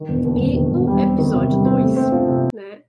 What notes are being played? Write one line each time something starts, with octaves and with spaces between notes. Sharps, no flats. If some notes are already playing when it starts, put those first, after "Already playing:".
Already playing: D#3
E1
D#2
E1
D#3
E1
G3
C4
D#3
C3
G3
C4
A3
C4
F3
C3